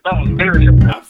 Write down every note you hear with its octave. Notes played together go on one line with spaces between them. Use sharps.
A#1
C#3 E4
F3
B1 F2
A2 C#4